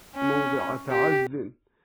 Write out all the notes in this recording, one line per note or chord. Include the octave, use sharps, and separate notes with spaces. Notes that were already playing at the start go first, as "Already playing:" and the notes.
C#4
G4